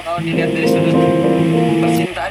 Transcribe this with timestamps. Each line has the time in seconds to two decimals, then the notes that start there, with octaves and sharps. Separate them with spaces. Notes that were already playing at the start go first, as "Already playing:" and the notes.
0.18 E3
0.33 G3 C4 F4 A#4
0.47 E3
0.63 G3 C4 F4 A#4
0.78 E3
0.92 G3 C4 F4 A#4
1.08 E3
1.23 G3 C4 F4 A#4
1.39 E3
1.53 A#3 F4 A#4
1.69 E3
1.84 A#3 F4 A#4